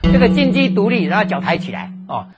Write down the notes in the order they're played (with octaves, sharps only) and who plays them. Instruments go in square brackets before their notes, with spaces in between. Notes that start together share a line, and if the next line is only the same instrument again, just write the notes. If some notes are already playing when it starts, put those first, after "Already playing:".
[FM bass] E3 [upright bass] F#3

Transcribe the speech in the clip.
这个金鸡独立，然后脚抬起来，哦。